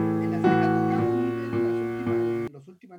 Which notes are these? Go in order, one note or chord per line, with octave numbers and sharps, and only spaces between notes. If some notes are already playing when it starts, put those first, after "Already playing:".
Already playing: A2 E3 G#4
A2 E3 F#4
A#2
A#2
A#2